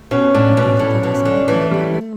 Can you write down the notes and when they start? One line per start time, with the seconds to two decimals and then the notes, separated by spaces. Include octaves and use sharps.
0.11 B2 C#4
0.34 A2 D4
0.57 B2 C#4
0.79 A2
1.03 B2
1.14 C#4
1.25 D3
1.48 E3 A3
1.71 G3